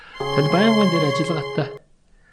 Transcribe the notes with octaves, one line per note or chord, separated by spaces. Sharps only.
C#3 G#4 C#5 C6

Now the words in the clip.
Тэгэл байнгын дээр ажиллагаатай.